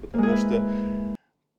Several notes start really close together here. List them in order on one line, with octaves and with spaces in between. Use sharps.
A#3 G#3 G#4 E4 B4